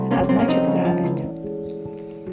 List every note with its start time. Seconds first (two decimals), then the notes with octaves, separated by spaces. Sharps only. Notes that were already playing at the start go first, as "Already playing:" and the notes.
Already playing: C2
0.11 C3 A#3 C#4
0.29 C3 C4
0.39 A#3 C#4
0.48 F2 C4 D#4
0.67 C#3
0.85 F3
1.04 C#2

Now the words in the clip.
а значит в радости.